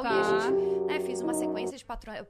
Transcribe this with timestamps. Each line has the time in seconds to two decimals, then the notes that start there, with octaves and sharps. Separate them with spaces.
0.10 F2 G4
0.28 G4
0.48 F#2 G4
1.24 D#4